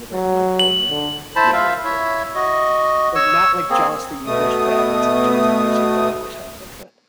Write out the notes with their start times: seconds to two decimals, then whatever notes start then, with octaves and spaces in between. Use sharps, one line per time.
0.13 F#3
0.59 F#7
0.89 D3
1.36 E4 C5 A5 B5
1.53 F4 E5 F5
1.84 E4 C#5 E5
2.35 F#4 D#5
3.15 C#5 C#6 E6
3.70 A#3 C4 G#4
4.26 B2 A3 D#6